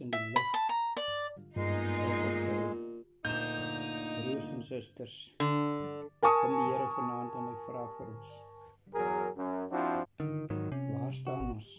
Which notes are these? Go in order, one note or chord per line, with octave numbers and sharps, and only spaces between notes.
E5
B5
A5
A#5
D5
G2 A#2 G#3 B3 D#4 C7
D2 A#2 A#3 D#4 G6 E7
D3
A#4 G#5 A5 C#6 D#6
E2 F#3 G#4 A#4
F#2
F3 C4 D4 E4 F#4
D3 D#3
G#2 D#3 F#3
C3 C#4
F#4
G#1